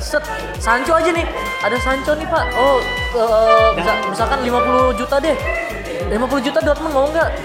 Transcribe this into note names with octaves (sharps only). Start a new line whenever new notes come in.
A4 A5
C5 C6
A3 D4 F#4
C5 C6
B3 E4 G4 B4 B5
D5 D6
G3 C4 G4 C5 C6
A4 A5
D5 D6
G3 D4 F#4 C5 C6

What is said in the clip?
Set, Sancho aja nih. Ada Sancho nih pak. Oh, eh, bisa, misalkan 50 juta deh. 50 juta Dortmund mau nggak?